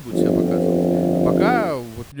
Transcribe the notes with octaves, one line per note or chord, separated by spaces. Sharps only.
G1 F2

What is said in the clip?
будет себя показывать. Пока, вот мне